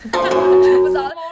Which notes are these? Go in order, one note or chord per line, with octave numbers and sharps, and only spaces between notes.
F3
E2
F#2